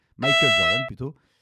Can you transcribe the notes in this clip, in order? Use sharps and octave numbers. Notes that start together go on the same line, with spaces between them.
E5